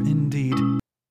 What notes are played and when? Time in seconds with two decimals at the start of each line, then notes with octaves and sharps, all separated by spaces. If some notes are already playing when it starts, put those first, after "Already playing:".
Already playing: B2 G#3 C#4 E4
0.52 B2 G#3 C#4 E4